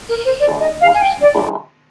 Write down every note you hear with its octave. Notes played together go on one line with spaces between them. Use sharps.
A#4
C5
D5
D#5
F5
G#5
G5
D5